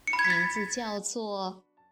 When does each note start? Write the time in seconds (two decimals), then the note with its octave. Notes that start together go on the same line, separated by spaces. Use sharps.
0.07 C#7
0.13 B5
0.19 G#6
0.25 B6
0.30 A6